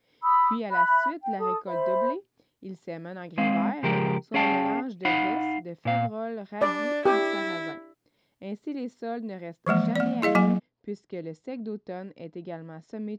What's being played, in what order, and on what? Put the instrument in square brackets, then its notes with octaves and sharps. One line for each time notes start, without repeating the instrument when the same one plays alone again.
[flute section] B5 D#6 E6
E5 B5 F#6
G5
A4 A5 D#6
C5 E5 B5
[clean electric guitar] G#3 C4 F5
C#3 F3 G#3 G4 A#4
C#4 G#4 F5 G5 A5
D#4 F5 F#5 B5
A#2 F5
[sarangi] D4 [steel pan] D5
[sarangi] E4 [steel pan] G4
[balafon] E3 F3 G#3 A#3
A#3 D5
E4 G#4 D#5 F5
F#3 A#3 G#5